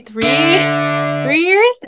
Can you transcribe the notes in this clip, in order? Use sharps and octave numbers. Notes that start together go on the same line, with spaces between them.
D3 E5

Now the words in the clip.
three, three years?